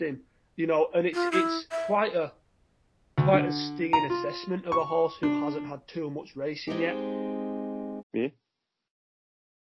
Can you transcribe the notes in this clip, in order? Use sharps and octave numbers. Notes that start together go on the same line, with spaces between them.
F4
E4
E5
D2
D3
A#5
F4
C#6
D4
G#3 C4 D#4 G4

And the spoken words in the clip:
him. You know, and it's it's quite a quite a stinging assessment of a horse who hasn't had too much racing yet. Yeah.